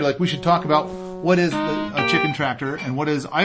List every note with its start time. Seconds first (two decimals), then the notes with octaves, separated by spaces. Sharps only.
0.22 F#3
1.52 G#3 D#4
1.98 A#3 G4 G5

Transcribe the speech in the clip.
Like we should talk about what is the a chicken tractor and what is I